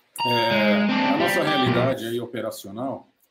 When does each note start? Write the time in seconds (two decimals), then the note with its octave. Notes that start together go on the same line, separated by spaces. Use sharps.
0.20 A#5
0.51 G#3
0.89 C4 D4
1.20 G3
1.47 G4
1.66 B1 A#2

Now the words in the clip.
é, na nossa realidade aí operacional,